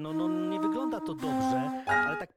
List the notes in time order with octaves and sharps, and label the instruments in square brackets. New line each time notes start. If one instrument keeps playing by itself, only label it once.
[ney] D#4
C4
[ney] G#4 [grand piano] G#5 F6 A#6